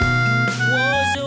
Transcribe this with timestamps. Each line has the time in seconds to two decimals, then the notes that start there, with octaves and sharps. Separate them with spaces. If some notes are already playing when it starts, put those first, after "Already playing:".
Already playing: F5
0.60 F#5
0.77 G5
0.93 G#5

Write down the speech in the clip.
我想